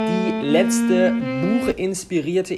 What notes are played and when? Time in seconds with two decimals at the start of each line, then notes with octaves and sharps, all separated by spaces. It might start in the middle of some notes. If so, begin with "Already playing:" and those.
Already playing: A3
0.46 A#3
1.24 C4